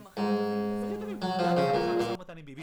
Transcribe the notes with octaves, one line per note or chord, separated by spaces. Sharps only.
G#2
F#3
F3
C#3
A#2
A#2